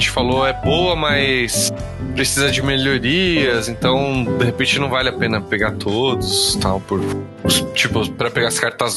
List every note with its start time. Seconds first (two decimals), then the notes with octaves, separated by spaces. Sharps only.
0.18 E2 C3 E3 B3
0.37 G5
0.41 F#5
0.63 E2 C3 E3 B3 E5
1.08 A2 G3 C4
1.54 A2 G3 C4 D5
1.99 E2 C3 F#3 C4
2.45 E2 C3 F#3 C4 D5
2.90 B2 G3 B3
3.36 B2 G3 B3 C5
3.81 C3 E3 G3 C4
4.26 C3 E3 G3 C4 B4
4.72 F#2 E3 G3
5.12 F#4
5.17 F#2 E3 G3 G4
5.62 G2 F#3 A3 C4
6.08 G2 F#3 A3 C4 F#4
6.30 G4
6.53 G2 D3 G3 B3
6.99 G2 D3 G3 B3
7.44 E2 D3 G3 C4 C5
7.90 E2 D3 G3 C4
8.35 C3 E3 B3 A4